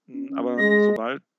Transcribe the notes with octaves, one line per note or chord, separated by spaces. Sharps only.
C#4
G#3 A#6